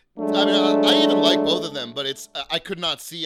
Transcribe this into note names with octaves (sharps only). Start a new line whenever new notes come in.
F#3 G#3 A3 D4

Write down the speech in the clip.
I mean, I, I, even like both of them, but it's I could not see